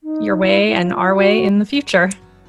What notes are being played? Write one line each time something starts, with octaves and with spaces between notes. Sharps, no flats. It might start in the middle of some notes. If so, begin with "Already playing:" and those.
D#4
E4
E4
F4
F#4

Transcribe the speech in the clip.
your way and our way in the future.